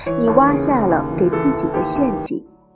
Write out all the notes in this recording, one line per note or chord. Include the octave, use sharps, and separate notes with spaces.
E3 C#5
D#2
C#3 G#4
C#3
D#2
E3
E3 A4
E3
D#2 G4
D#2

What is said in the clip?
你挖下了给自己的陷阱。